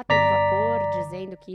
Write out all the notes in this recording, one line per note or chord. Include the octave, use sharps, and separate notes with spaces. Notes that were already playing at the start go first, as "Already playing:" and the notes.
G1 D5 A#5 B6